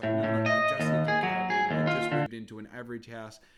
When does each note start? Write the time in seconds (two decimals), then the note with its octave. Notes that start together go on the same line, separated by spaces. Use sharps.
0.03 A2
0.24 A2
0.46 D#5
0.80 D#2
1.08 G#4
1.23 F#3
1.50 G#4
1.71 D#2
1.87 F4
2.12 D3